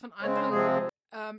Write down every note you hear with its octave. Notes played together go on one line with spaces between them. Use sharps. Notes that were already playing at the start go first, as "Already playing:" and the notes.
C#3 G#3 C4 C#5
C5
C3 F3 G#3 C4 G#4